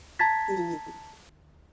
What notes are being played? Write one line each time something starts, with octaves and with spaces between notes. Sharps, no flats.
A5 A#5 G#6 A6 B6